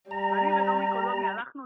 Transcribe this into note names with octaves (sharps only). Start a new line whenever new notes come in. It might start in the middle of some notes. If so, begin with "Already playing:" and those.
G3 A#5